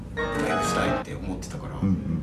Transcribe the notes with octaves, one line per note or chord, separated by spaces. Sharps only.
G#1 A#4 C#6 A#6
D3 A#3
G#4 E5 F#5 G#5
F#1
D#2 A#2 C5 E5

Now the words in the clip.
ライブしたいって思ってたから、うんうん。